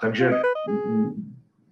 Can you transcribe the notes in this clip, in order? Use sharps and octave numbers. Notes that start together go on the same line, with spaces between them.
F4
D#5
B4
D#5
G#4